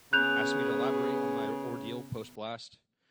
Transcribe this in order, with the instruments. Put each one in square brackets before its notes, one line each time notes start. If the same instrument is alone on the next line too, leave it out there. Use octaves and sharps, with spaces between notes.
[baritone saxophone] C#3 [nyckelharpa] B3 G#4 [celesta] F#6 G6 F7